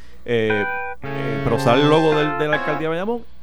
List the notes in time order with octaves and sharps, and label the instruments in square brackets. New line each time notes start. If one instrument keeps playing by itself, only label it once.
[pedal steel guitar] B4 G5
[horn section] A2 A3 C#4 [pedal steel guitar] C#3
[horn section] G4 C5 A5
[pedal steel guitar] F4 A4
[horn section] B3 C4 C#5 [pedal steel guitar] E4 F4 G#5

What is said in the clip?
Eh, eh, pero sale el logo del, de la alcaldía de Bayamón